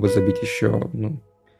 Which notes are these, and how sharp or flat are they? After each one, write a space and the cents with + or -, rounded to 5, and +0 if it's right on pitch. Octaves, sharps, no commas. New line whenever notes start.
B4 -20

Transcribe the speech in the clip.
бы забить еще, ну,